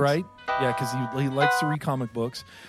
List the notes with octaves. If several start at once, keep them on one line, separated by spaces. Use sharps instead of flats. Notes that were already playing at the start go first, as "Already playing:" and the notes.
Already playing: B4 D#5
E4 G4 B4 D#5
B4 F#5 C6 D#6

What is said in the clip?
right? Yeah, because he, he likes to read comic books.